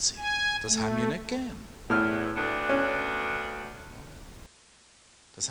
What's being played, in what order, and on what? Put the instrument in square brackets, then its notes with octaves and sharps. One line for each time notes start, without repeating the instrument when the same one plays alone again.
[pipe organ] G#5
A3
[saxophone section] E2 [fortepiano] A2 F6
[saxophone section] D2 B3 D4
[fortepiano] C#4